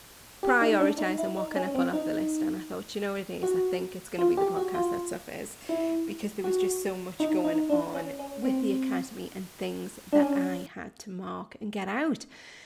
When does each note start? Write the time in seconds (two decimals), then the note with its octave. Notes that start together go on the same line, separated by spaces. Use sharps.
0.43 G4
0.61 D#4
0.80 D4
0.98 D#4
1.18 E4
1.37 D#4
1.56 C#4
1.75 C4
1.93 D#4
3.43 F#4
4.19 F4
4.37 G4
4.57 F#4
4.74 F4
5.69 E4
6.44 F#4
7.20 D#4
7.45 D#4
7.70 D4
7.95 C#4
8.19 C#4
8.45 C4
10.13 D4
10.21 C#4